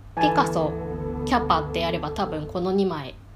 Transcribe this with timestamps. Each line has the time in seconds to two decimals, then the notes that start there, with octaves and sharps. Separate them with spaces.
0.17 D2 D3 E3 B3 A4 G#5 A5